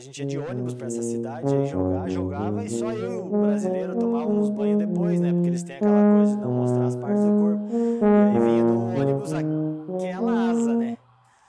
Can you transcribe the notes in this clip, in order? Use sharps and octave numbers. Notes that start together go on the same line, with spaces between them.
C#3
B2
A#2
C#3
F#2
F#2
G#2
A#2
F#3
G#3
F#3
A#3
G#3
G#3
F3
G#3
B2
G#3
A#3
G#3
A#2
C#3
D#3
F#3
A#3